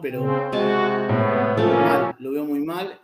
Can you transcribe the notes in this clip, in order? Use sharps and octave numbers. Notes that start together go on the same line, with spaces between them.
C#3 C4
C3 G#3 F#4 A5
A2 B3
F3 A3 A#3 C#4 A4